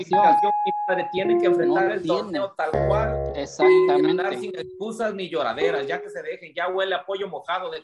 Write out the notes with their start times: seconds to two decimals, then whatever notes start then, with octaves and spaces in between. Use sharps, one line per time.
0.13 G#5
1.25 F4
2.73 C#2
3.62 F#4
5.61 G#4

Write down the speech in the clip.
mi padre, tiene que enfrentar No el tiene. torneo tal cual y Exactamente. andar sin excusas ni lloraderas, ya que se dejen, ya huele a pollo mojado de